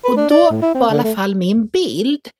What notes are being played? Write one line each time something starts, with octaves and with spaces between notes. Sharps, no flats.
B4
D4
D5
A2
E4
C4
D3
A3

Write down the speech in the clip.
Och då var i alla fall min bild